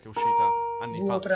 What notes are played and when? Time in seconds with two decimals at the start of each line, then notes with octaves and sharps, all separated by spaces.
0.16 A#4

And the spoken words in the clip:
che è uscita? Anni Due fa? o tre